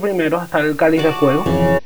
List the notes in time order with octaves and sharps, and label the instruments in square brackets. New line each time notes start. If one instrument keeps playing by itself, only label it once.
[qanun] F#4 D5 A5
[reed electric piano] F2 E3 [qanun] C#3